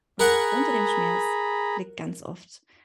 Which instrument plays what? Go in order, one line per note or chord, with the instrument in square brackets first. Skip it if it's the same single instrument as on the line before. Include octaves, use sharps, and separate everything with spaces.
[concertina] G#4 A#5 B5 [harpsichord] A#4 F#5 C#6